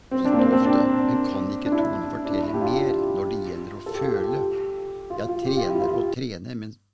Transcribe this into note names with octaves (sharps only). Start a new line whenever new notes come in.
C4
D4
A#3
C4
C4
D4
D4
E4
D4
E4
G4
F4
A4
G4
F4
G4
F4
F4
G4
F4
E4
F4